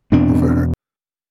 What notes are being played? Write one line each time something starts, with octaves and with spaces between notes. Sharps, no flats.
E2 B2 C4 D4